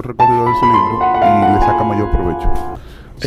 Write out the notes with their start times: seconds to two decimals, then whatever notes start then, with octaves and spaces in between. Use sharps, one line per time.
0.20 A5
0.46 B5
0.63 B5
0.74 C6
1.01 F#5
1.14 F#5
1.22 F5
1.42 F#5
1.62 G#5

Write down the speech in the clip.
el recorrido del cilindro y le saca mayor provecho. O